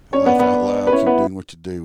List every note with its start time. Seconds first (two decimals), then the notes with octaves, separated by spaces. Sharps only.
0.13 C#4 D4 C#5
0.26 B3 B4
0.39 B3 B4
0.87 B4
0.92 C#4 E4 C#5
1.06 B3 B4